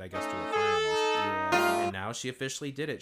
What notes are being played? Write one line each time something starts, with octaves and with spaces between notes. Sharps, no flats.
A3 C#4 D#4
G#4 A4
D#4
G3 A3 F4